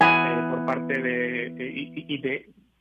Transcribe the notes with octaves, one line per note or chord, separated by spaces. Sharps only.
E3 B3 G#5